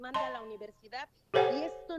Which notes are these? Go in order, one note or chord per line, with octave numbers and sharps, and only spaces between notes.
D#5 A5 C6
G4 A4 C5 C#5 F#5 G#5